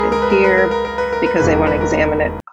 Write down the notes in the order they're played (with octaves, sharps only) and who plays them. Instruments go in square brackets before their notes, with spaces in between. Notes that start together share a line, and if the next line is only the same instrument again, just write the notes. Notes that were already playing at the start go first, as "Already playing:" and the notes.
Already playing: [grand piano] C#2 G#4 A#4 B4
A#4
B4
A#4
B4
A#4
A#4
A#4
B4
A#4
B4
E1 D#2 C#3 E3 B4
A#4
B4
A#4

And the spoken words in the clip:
in here," because they want to examine it